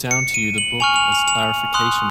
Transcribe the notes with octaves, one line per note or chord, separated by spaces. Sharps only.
C#7
D#7
F#7
G#5 C#6 F6 F7
F7
F7
F7
C6 D#6 F#6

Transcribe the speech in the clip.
down to you the book as clarification